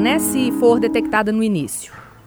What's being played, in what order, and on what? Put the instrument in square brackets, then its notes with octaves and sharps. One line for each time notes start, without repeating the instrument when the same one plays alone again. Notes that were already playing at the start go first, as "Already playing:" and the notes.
Already playing: [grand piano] E2 [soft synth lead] D#4
[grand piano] G#3
C#3
C#3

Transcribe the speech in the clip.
né? Se for detectada no início.